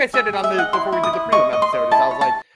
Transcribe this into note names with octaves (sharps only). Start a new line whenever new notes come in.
G#4 E5
G#4
E5
D#5 F#5
E4 C6
E4
D#6
E4
D#5 C#6
D#5
C6
D#5
E4 A5
C#5
A5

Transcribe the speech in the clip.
I said it on the before we did the prelim episode. Is I was like,